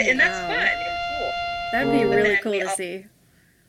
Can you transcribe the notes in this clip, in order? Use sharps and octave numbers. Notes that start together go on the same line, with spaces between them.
F5
C#3 A#3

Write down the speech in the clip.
and wow. that's fun and cool that'd be really cool to all, see